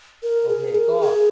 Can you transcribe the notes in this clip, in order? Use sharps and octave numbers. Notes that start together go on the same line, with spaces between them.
A#4
G#4
A#4
G#4